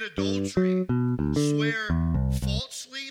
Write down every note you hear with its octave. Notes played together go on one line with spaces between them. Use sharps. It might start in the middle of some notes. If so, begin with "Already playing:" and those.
G2
F#3
B2
D2
D3
E2
C2
C2